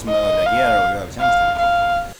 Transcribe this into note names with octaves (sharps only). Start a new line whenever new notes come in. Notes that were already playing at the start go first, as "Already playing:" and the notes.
D#5
F5
F5
F5